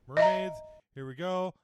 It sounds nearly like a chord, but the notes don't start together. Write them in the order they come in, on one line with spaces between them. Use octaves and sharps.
D#5 E5 A#5